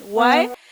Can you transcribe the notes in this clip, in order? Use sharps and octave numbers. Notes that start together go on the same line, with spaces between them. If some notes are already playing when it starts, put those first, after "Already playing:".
B3